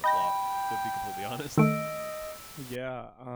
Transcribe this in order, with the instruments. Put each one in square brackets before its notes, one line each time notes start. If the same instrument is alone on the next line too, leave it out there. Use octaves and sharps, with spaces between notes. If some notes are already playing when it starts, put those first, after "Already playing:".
[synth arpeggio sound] D#5 G6 A#6 [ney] G5 [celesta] B5
[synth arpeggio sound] D#3 A3 [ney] D#5 [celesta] E6 D7